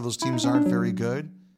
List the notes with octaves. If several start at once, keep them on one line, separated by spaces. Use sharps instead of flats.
E4
D#4
C#4
D4
F#3